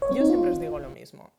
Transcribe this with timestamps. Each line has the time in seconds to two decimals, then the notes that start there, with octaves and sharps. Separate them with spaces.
0.02 C#5
0.11 C4
0.20 D#4
0.30 F4